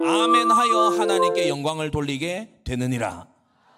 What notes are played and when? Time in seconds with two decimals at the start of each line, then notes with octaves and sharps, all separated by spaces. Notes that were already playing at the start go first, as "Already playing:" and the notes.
Already playing: E4 B4
0.19 D6
0.69 F4 A4 C5
1.19 C6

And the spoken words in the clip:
아멘 하여 하나님께 영광을 돌리게 되느니라.